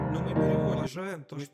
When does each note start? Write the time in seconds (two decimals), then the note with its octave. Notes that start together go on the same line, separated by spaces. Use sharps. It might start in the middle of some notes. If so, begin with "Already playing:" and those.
Already playing: F1 D#2 D#3 G3 C4
0.35 F1 D#2 D#3 G3 A#3 D#4